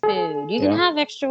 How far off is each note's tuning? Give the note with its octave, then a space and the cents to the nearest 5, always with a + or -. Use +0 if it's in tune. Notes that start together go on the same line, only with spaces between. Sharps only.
G#4 +40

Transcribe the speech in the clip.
food. You can Yeah. Mm-hmm. have extra